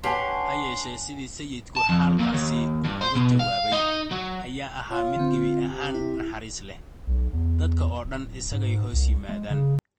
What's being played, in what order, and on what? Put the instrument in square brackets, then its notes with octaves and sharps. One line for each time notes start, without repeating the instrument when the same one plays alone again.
[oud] C#4 G4 B4 [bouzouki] D4 [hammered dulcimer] C#5 F#5 G#5 [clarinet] C6
[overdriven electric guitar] A5
F2
A#2
D#2
G2
C5
B2
F5
D#4
F#3
[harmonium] F4 [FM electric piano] C#5
[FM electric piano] D3 C4
[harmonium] C3
[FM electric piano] E4
[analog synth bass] B1
E2
D1
G#2
C2
G#3
C#3